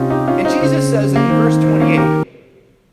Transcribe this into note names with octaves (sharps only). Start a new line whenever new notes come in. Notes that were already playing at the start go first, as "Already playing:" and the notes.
Already playing: C3 C#4 D#4 F4 G4
D#4 G4
C#4 F4
C4 D#4
C#3 C4
A#3
D#3 C4
A#3
C4
A#3 C#4
G4 A#4